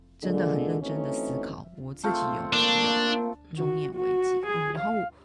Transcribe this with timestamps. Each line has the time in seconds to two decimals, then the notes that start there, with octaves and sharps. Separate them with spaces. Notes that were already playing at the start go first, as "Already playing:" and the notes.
0.23 A#2 D3 G#3
0.81 E3 F#3 A3 C4 C#4 D#4
2.04 A3 C4 F4
2.53 A#3 D4
3.58 F#4
3.95 F#4
4.46 G#4
4.79 F5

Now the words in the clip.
真的很认真的思考我自己有没有中年危机。然后